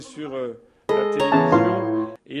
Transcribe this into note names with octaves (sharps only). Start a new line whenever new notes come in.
G#3 A4 D#5 B5
C#5 A#5
C#3 E3 B3 A5
A2 F4 B4 F5 C6